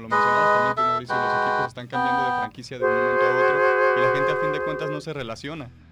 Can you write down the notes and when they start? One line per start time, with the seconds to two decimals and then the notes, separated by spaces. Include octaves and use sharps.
0.11 G#3 B4 D#5
0.77 A4 E5
1.09 G#3 F#4 B4 G5
1.93 B3 G5
2.80 F#4 G#4 C5